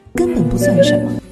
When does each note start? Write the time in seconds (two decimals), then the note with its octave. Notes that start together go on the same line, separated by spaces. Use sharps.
0.15 B3
0.38 A#2
0.61 F#3 D5
0.76 C#5
0.84 D4 D5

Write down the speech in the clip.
根本不算什么，